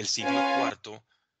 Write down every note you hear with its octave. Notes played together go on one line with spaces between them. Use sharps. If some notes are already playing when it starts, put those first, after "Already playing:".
C#4 F4 B4 F5 G#5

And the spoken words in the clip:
el siglo IV